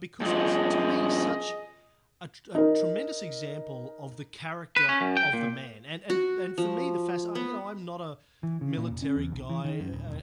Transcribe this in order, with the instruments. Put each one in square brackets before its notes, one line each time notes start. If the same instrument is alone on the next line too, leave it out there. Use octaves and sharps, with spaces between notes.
[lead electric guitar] G2 F3 [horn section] G#4 D#5
[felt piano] D#4 A#4
[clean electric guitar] B4
C#4
F#2
G5
A#2
[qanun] F#4
F3
B3
[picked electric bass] E3
C#3
A#2
F1
C#4
E2
B1
E3
D#3
F#2
D1
E1